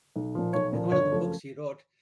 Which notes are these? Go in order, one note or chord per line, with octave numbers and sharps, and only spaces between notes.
B1
A#2 F3
B1 C#5
A#2 F3
G1 C#5
F#2 C#3 F3 A3